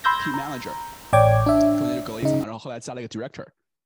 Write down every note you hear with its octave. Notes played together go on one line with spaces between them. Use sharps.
B5 C6 E6 G6 G#6 A#6
A#5
A1 C#5 D5 G5 D6 G#6
D4 E5
C#3 D#4